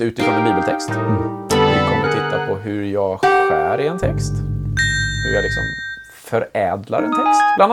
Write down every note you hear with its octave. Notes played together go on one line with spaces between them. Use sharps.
D#4 G4 A#4 F5 G5
A2 G3 D#4 A#4
F2 D3 G3 B3 A4 B5
G#4 A#4 F#5 F#6
G4 F#5
A1 G#2 D3
G6 A#6
D#4
D#6
G#5
G#6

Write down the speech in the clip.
utifrån en bibeltext. Vi kommer titta på hur jag skär i en text. Hur jag liksom förädlar en text, bland